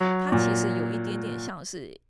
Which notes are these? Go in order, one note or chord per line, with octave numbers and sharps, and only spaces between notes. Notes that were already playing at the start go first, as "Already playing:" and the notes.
Already playing: F#3
A#2